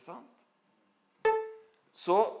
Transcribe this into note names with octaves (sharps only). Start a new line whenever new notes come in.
A4